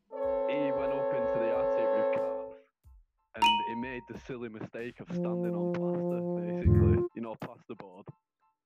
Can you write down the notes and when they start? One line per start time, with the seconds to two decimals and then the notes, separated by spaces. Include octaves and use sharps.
0.13 C4 A4 B4 C#5
3.42 A#5 D#7 F#7
5.09 F3
6.65 E2 G#2 D3 F4